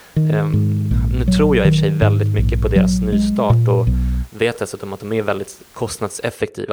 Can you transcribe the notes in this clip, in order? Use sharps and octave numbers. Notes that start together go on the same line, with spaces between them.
D#3
G#2
A#1
F#3
D#3
G#2
A#1
F#3
G#3
A#2
B1